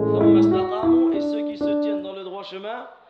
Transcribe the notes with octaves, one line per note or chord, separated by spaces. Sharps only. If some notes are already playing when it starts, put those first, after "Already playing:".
Already playing: A1 A2 G#3
E4
F#4
E4
D4
D4